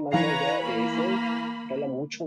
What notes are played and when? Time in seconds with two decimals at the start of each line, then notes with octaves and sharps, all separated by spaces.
0.12 E3 B4 C#5 F5 A#5 C7
0.60 A#3 B5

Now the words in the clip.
más allá de eso, te habla mucho